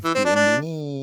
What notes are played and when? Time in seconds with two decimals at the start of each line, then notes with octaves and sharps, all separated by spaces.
0.04 E3
0.15 C4
0.25 D4
0.36 D4